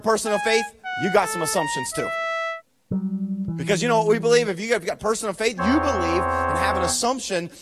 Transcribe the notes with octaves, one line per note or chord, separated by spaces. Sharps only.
G#5
F#5
A4
A#5
E5
F#3 G3
E3
E2 C4 C5 C#5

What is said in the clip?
person of faith, you got some assumptions too. Because you know what we believe? If you have got, a person of faith, you believe and have an assumption